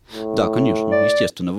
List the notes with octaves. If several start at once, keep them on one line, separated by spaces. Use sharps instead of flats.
A2
D5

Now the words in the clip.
Да, конечно, естественно.